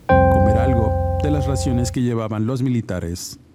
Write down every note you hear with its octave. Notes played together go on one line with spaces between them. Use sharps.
C2 F2 C5 G5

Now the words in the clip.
comer algo de las raciones que llevaban los militares